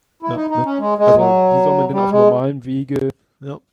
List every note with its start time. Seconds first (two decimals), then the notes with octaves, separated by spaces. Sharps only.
0.23 E4
0.37 D#4
0.50 D#4
0.65 C#4
0.79 G#3
0.98 G#3
1.17 F#3
1.93 G3
2.11 G#3